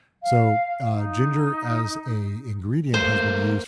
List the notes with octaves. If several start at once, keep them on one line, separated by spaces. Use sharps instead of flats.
F5
D#4
A3 A#3 C5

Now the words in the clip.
So, uh, ginger as a ingredient has been used